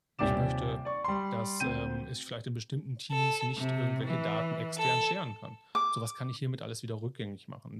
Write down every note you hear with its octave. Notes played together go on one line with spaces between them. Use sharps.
D#1 C3 G4 D5 D6 E7
D5 C#6
G3 C6
D2 C4 G6 D#7
A4
C3
E3
A4
D6